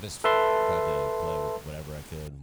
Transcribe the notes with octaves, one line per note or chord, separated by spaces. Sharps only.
A4 B4 E5 A5 C6